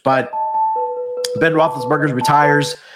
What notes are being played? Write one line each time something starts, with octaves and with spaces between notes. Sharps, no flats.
D#5
A5
A5
B4
B4
B4
B4
A5
B4
D#5
A5
B4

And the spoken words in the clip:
But Ben Roethlisberger retires.